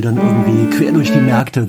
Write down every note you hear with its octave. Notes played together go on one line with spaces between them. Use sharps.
G3 G#3
A3 D4
A3 C#5